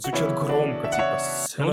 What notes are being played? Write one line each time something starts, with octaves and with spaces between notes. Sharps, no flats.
F#4
C#3 E3 B3 C#4 E4
D4 F#4
E5
F#5
C#5 E5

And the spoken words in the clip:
звучат громко, типа Ну